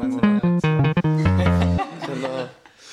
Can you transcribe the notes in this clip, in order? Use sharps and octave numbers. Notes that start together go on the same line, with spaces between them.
C4
G#3
F3
D#3
C#3
D#3
F3
D#3
F#2
F2